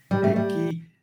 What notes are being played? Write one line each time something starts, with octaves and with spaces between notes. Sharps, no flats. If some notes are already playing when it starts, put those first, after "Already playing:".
G3
A3
G3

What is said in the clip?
É que